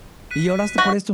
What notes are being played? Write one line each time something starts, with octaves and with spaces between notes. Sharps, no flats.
F#6 B6 D#7
F#4 C#6 A#6